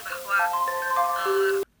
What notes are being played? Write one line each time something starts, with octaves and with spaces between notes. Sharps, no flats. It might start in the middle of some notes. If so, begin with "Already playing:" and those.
Already playing: F5
C5
F5 A5
C6
C5 A6
G6
C6
F5 D6
G4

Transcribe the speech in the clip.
bahwa uh,